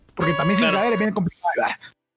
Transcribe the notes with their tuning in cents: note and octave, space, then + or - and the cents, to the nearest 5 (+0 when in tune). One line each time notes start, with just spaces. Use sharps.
C#5 +10 B5 +0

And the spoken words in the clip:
Porque también sin saber es bien complicado ayudar.